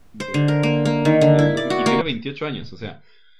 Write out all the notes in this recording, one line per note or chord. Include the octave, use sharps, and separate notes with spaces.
C5
D3
A#4
A#3
A#3
D#3
D3
E4
D5
F#4
A#3